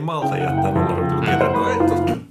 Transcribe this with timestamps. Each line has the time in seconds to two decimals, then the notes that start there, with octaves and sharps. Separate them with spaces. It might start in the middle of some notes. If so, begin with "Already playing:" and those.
0.22 C#3 G5
0.40 F#5
0.49 F#1
0.58 G5
0.76 F2
1.01 C#3
1.27 F#1 F#5
1.41 C5
1.54 F#1 B4
1.67 A#4
1.80 F#1 F4